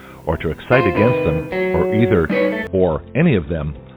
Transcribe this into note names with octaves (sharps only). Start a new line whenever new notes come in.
F4 C5
C3 D#3 B4
F#3
G3 D#4 B4 C#5
A3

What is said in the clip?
or to excite against them or either or any of them